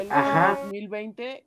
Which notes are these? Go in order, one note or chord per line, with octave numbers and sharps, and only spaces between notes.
C#4